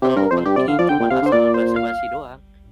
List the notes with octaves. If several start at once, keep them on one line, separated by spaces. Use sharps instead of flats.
C3 G4
G2 A#4
F2 C5
G2 G4
C3 D5
D3 F5
F3 D5
D3 G5
A#2
C3 F5
D3
C5
A#2 D5
C5
F5